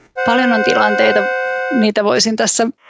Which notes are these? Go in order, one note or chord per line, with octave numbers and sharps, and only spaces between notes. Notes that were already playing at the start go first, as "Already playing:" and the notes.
C5 F#5